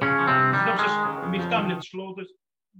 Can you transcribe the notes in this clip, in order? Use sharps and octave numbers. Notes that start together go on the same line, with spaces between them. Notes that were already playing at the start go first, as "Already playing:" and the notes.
C#3 F3 C#4
F3
C3 C4
G2
D#3 G3
D#3
G#3
D#3
C#3
F2
F3
D#3